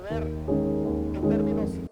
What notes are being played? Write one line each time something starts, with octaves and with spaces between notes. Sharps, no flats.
D#2
D#3 G#3 C#4 G#4
D#2
D#3 G#3 C#4 G#4
F2